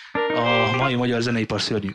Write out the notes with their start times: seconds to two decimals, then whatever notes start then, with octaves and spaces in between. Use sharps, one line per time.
0.15 D4 A#4
0.30 D#4
0.45 G4 C5
0.74 G4
0.82 F4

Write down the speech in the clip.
a mai magyar zeneipar szörnyű.